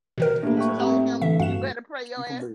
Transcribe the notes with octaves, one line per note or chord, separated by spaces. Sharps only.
B2 D#3 A#4
A2 A#3 D4 G4
B4 E5 G5 C#6
C4 G4
D3 E3 E5
G2 F#4 F5 E7